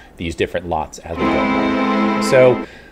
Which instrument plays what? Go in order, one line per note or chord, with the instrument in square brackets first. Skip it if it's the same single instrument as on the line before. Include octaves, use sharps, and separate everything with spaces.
[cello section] G#3 B3 C4 E4 A4 C5